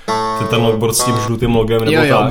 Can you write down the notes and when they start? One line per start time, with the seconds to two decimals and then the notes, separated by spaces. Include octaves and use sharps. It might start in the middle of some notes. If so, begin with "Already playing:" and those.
0.08 A2 A3
1.00 B2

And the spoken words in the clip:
ten, ten logboard s tím žlutým logem nebo jo, jo, tak.